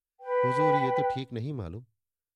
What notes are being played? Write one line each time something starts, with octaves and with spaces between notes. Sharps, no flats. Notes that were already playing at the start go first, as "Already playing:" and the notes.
B4 G5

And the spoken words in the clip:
हुजूर, ये तो ठीक नहीं मालूम।